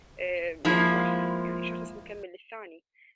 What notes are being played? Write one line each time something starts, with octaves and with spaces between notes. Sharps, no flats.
F3 G#3 A#3 E4